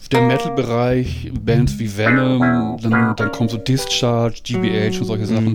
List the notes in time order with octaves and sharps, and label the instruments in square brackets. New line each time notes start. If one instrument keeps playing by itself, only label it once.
[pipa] A#3
[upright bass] D4
E2 B2
E3
E2 C#3
G#3
[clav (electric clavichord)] C4 D4 D#4 G#4 A4 B4
E2 C4 C#4 E4 G#5
B2 A#3 C#4 B4 F5
C#4 A#4 D5 F5
G4 B4
[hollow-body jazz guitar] F#3